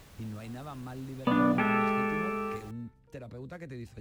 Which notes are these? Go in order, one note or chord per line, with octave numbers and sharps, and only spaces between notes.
B1 B3 D4 D5
G#3 G4 A4 E5